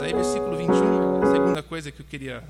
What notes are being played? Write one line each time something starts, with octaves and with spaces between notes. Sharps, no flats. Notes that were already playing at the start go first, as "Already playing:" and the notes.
Already playing: B3 G#4 C#5
B3 G#4 C#5
F#3 C#4 G#4 B4
F#3 C#4 G#4 B4